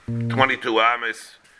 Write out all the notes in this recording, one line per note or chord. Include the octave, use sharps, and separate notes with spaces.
A#2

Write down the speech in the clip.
22 Amis,